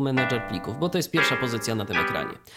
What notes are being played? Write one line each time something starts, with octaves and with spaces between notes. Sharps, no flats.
G2 D4 E5
G3 C#4 G#4 A#4 C5
G3 B3 G4 G#5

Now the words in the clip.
menedżer plików, bo to jest pierwsza pozycja na tym ekranie.